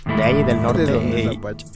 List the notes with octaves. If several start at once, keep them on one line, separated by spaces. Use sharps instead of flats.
D#2 G#2 A3 E4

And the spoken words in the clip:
De ahí, del norte. ¿De dónde es Apache?